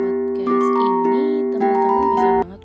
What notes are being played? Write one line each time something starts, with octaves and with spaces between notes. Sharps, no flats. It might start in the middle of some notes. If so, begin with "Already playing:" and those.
Already playing: B3 E4 G4
B3 E4 G4 D6
C#6
A#5
B3 E4 G4
A#3 E4 G4 G5
A#5
B5
A#5
A#3 E4 G4 F#5